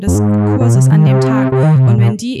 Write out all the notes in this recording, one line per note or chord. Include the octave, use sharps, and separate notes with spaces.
F2
G#2
A#2
C3
D#3
C3
C3
D#3
C3
A#2
A#2